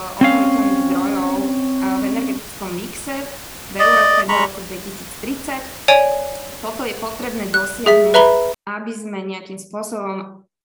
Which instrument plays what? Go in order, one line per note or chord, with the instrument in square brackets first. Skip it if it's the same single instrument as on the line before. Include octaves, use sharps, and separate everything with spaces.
[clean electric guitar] C4 C#4 F5
[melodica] D5 D#5
G#3 A#5 B5 C#6
[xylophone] C#5 D5 G#5 D7 F7
F#6
G#4 E5 B6
B4 E5 A#5 B5 G7